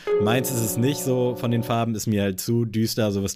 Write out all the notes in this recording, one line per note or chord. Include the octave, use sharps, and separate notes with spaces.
F3 F#3 D4 G#4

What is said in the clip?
Meins ist es nicht so von den Farben, ist mir halt zu düster, so was